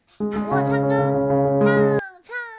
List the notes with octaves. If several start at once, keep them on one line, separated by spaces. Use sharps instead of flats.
G#3
G#3
C#3
C#4
C#4
C#3
C#3
C#3
C#3
G#3
G#3